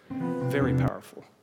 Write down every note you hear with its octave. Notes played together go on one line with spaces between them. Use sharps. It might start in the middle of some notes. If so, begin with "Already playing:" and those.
C4
F3 B3
C3 C4
E2 D4